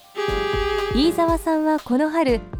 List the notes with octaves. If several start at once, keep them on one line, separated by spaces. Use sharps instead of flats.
G4 G#4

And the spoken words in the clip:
飯沢さんはこの春